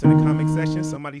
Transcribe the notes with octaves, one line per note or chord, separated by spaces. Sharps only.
D#3